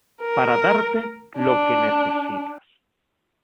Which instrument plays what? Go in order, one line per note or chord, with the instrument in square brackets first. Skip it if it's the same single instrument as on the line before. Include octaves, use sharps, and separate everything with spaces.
[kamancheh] A#4
D4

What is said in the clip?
para darte lo que necesitas.